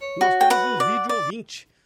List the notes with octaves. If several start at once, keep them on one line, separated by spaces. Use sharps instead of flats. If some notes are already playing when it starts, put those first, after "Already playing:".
Already playing: C#5
F#4
G5
B4 F#5
D5
D5